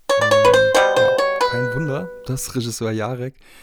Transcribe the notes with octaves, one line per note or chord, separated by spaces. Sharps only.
C#5
D5
C#5
B4
C5
B2 G3 B3 C5
C5
C#5
B4